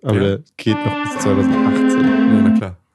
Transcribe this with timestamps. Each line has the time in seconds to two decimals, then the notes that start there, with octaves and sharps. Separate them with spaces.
0.69 D4
1.16 D2 E3 C4 C#5
1.51 G3 G#3 F4
2.04 A3 A#3